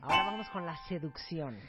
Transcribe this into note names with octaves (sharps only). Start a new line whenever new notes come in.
G5 A5 C6 C#7 E7 F#7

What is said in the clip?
Ahora vamos con la seducción.